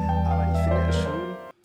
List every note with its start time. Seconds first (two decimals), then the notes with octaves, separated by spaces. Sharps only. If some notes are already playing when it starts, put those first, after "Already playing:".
Already playing: E2 E3 G3 A5
0.09 G5
0.31 F5
0.55 E5
0.67 D5
0.71 C5
0.89 A#4
1.06 C5